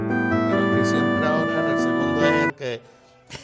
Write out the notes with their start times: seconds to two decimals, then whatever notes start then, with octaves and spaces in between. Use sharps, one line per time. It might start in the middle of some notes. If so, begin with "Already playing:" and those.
Already playing: A2 G3
0.10 B3 G5
0.31 A2 E5
0.51 G3 D5
0.72 A2
0.94 B3
1.15 A2
1.36 E3
1.57 E4
1.78 B3
2.00 F#2
2.21 E3 B4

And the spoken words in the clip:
Pero que siempre ahora el segundo es el que,